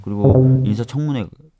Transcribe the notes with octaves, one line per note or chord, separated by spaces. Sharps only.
C#3
G2
C3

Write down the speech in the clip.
그리고 인사청문회